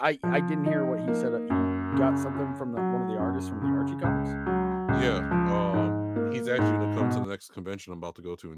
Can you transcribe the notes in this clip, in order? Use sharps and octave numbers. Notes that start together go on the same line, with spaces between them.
F3
D#4
A#3
F#2
C#3
C#4
F#3
F#2
C#3
C#2
F#3
C#2
F3
G#2
A#3
G#2
B2